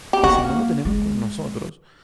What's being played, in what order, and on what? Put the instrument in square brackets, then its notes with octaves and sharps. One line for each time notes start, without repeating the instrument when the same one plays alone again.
[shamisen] G4
[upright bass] B3 [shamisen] F#4
[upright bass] A#3
G#3